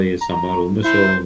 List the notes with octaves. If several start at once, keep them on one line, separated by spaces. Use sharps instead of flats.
A#5
E4 C5